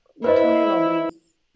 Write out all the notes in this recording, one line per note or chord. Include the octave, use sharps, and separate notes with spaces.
E4 B4 C5 D#5